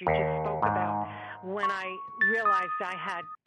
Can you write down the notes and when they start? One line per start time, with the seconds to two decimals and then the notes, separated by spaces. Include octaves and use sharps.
0.07 D#2
0.62 G#2
1.63 C#6
2.21 A6
2.45 D#6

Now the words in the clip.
you just spoke about, when I realized I had